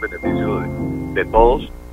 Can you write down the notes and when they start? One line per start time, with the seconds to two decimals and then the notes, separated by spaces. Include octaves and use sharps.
0.23 F2 C#3 A3 C4 F4
0.78 F2 C3 D#3
1.33 F2 D#3 A3 C#4